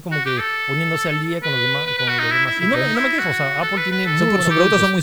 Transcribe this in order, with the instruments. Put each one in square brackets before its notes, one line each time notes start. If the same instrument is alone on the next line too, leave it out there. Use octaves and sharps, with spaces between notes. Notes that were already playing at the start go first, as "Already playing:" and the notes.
[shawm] F#4
G4
A4
B4
B4
B4
F#4
D#4
E4
E4
E4
D#4
E4
F#4
A4
B4
B4
A4
G4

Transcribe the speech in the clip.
como que poniéndose al día con los demás. Con los demás. Y no, me, no me quejo, o sea, Apple tiene muy sus productos son muy